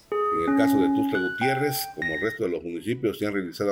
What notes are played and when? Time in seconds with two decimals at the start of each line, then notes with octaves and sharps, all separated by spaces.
0.12 G#4
0.48 C#4
1.15 F#6
1.41 G5
2.02 A#6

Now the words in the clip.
En el caso de Tuxtla Gutiérrez, como el resto de los municipios, se han realizado